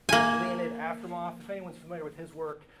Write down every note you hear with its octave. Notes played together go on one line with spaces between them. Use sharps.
A#3 G#5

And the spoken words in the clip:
Leonid Afremov, if anyone's familiar with his work,